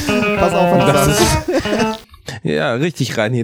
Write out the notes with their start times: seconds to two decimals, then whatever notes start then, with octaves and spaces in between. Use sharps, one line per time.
0.09 G#3
0.22 G#3
0.37 G3
0.51 F3
0.80 G3
0.94 G3
1.08 G#3
1.17 A3
1.27 D#4
1.65 G#3
1.79 A3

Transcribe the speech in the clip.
Pass auf, was du Das sagst. ja, richtig, Reini.